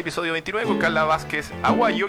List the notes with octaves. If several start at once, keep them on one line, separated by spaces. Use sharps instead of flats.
G#3 C4 C#4 F4 G4 A4
D2
F2
F3 A3 A#3 D4